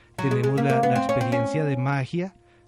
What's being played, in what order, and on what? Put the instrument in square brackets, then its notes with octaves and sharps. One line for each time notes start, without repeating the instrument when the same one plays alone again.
[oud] F#3
G#3
G#3
A#3
A#3
B3
C4
C#4
C4
C#4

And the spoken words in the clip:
Tenemos la, la experiencia de magia,